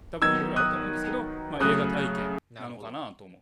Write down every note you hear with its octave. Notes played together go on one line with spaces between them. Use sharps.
D#3 F#3 B3 D#4 E6 G#6
D#6 F#6
C#3 F#3 A3 D#6 F#6